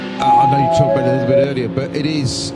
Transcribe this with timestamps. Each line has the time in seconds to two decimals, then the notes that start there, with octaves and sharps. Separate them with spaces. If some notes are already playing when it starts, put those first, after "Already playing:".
0.19 G#5
0.60 E5
0.87 C#5